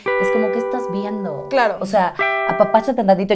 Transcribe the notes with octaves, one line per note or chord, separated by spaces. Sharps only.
G4 B4
G4 E5 G5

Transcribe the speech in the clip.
es como, ¿qué estás viendo? Claro. O sea, apapáchate tantito.